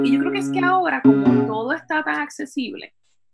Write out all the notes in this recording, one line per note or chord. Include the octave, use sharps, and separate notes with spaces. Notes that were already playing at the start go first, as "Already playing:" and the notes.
Already playing: C#3
C#3
B2